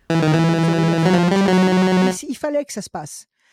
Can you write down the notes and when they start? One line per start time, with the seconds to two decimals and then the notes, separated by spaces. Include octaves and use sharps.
0.10 E3
0.22 D#3
0.34 E3
1.05 F#3
1.13 F3
1.31 G3
1.48 F#3